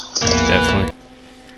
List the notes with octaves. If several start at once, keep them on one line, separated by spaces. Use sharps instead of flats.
A#1 E2 E3 A#3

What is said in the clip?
Definitely.